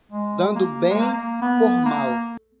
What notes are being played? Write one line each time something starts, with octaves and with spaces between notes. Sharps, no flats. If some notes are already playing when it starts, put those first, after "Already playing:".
G#3
A#3
G#3
A#3
B3
A#3